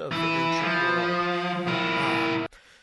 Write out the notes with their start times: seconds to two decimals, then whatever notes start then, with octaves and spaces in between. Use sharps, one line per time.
0.12 E3 E4
0.61 F3
1.68 E4 A#4